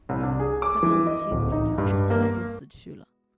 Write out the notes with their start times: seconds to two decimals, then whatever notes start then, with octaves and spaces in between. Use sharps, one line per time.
0.09 C2
0.23 D4
0.40 G#4
0.62 D6
0.83 E3
1.07 D#5
1.31 D1
1.52 D#4
1.78 G2
2.10 A#3